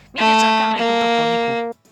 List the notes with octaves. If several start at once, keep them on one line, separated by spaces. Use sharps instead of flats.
A3
A#3